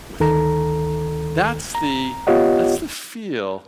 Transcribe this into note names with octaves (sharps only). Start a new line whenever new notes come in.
D2 D#3 A4 A#5
A#5
B3 F4 G4 C#5 D#5 F#5